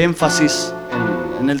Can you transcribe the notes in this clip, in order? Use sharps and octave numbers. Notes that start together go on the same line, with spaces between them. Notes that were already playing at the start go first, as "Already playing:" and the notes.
F3 F#3 A3 D4
F3 F#3 B3 D4 F#4